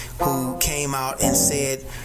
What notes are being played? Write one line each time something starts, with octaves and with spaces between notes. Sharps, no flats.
F3 F4 B4
F1 G2 B3 C#4